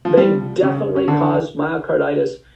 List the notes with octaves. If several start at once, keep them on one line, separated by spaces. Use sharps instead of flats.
F3
G3
C#3 C#4
C#4
D3 D4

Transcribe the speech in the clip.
They definitely cause myocarditis.